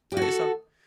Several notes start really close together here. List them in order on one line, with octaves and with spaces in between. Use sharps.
G4 F#4 A4